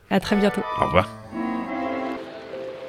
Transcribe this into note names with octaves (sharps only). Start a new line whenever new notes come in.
A4 B4 D5 F#5
D#5 B5 D6
A2
F#3 A#3 C4 D#4 E4 C#5
C4 C#4 D#4 E4 E5 F5